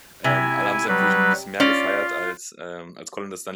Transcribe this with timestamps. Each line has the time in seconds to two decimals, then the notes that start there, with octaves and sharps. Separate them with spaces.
0.24 C3 E4 G#5
0.88 F#3 G3 B4
1.60 C#4 F4 D5